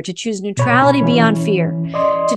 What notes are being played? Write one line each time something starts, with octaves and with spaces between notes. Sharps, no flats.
B2 C#5 B5
C#4
E3 C#4 E4
D5 D#5 C6